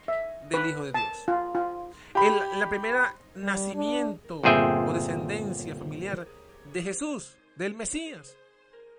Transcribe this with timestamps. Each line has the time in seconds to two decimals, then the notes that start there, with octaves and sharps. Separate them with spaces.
0.08 E5
0.54 B4
0.94 A5
1.28 F4
1.55 F4
2.15 G4 B5
3.43 G3
3.74 D4
4.43 G1 A#2 C4 G#4 E5 G5